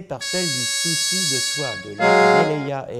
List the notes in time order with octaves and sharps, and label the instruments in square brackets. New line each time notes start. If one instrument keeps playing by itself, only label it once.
[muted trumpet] C#5
[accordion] F#3 G#3 F5 [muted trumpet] G#4